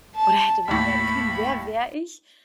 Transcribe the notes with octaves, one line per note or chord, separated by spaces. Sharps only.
A5
D#2 A2 B5